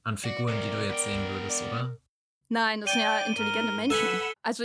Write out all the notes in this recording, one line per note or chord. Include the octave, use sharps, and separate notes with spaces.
F#4 D5
D2 C3 A#4
B3 G5
D5
D5 G5 D#7 G7
G#2 A#4
A4 B4 F#5 G#5 B5 E6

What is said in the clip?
an Figuren, die du jetzt sehen würdest, oder? Nein, das sind ja intelligente Menschen. Also